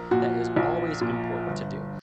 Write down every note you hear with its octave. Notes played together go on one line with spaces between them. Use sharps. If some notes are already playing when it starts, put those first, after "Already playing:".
Already playing: A#1 A#4
A#2 F#4
A#1
A#2
G1